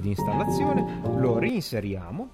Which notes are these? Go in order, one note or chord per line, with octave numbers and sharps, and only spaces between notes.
G1 A#5
G#5
F2 C3 G3
G#5
A#1
A#2 G3